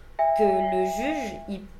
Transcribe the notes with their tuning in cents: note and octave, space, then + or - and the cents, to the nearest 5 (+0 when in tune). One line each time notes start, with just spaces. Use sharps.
E5 +0 G#5 -40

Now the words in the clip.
que le juge, il